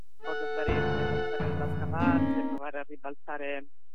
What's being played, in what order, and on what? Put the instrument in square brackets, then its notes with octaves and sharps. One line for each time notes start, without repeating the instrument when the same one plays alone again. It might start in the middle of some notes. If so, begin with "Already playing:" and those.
[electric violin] A4 F#5
[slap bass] G1 C#2 B2 [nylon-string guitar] F4 C5
[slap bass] G1 F2 E3
[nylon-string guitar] A#3 C4 D#4 [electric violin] C#4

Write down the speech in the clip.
cosa sarebbe passare dall'altra parte, provare a ribaltare